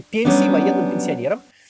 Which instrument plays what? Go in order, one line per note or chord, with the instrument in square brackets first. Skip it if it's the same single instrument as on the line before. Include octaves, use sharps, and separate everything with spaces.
[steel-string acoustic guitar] F#3 G3 B3 C#4 D4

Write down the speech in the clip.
пенсий военным пенсионерам